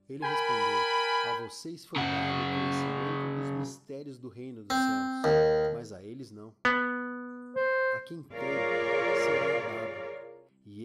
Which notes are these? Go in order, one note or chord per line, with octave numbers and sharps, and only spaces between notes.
A#4 G5 G#5 B5
C#3 F#4
C4
D#2
B3
C5
F4 G#4 A#4 C#5 D5 F5